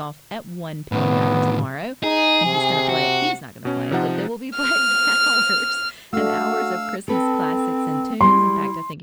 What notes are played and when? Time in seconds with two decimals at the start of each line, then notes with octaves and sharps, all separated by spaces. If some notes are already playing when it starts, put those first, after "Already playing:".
0.92 A2 D#3 B3
2.04 D#4 G#4
2.46 C3
2.89 F#4
3.65 B2 C#4
3.91 C3 F3 D#4 F#5
4.57 F6
6.13 A3 D4 F#4 F5 E6
7.08 C4 A4 B4
8.21 G3 G#3 E4 C6